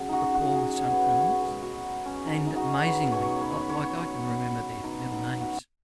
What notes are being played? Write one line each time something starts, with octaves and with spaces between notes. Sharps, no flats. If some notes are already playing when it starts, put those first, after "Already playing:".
Already playing: C#3 F#3
D#4 F#4
F#4
G#4
C#5
B4
C#5
C#5
B2 G#3 G#4
F#4
C#4
D#4
D#4
F#4
C#5
B4
B2 F#3 C#5
B4 C#5
C#5
B2 F#3 D#4
D#4
F#4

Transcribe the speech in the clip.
rapport with some criminals, and amazingly, like I can remember their middle names,